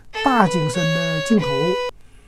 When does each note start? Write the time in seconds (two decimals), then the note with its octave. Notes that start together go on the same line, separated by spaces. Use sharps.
0.14 A4
0.45 B4
0.76 C#5
1.40 B4